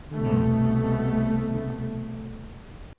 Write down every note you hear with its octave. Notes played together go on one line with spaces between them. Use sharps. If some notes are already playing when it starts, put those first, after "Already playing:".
C2 B2 A3